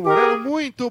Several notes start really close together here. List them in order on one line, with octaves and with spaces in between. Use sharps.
G4 A#4 G#4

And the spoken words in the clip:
Morello. Muito